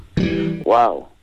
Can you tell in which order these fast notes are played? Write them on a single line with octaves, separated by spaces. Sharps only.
D#3 F#3 E3 G3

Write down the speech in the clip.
¡Wow!